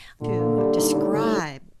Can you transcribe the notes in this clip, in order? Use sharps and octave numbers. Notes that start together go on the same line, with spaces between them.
A#2 D3
A#3
G3
D#4
A2 G3
D3